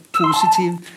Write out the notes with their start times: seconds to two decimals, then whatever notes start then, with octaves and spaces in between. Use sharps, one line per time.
0.14 E6
0.24 C6
0.34 A5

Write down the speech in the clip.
positiv